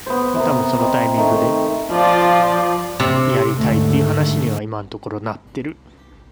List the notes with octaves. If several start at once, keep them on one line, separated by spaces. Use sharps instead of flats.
B3 C5
C3 B3 A#4
C4 D#5
D#3 A3
F3 F4 D5
C3
D#2 G#2 D3 A3